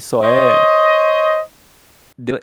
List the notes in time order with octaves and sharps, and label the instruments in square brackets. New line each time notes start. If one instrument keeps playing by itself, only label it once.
[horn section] C5 C#5 D#5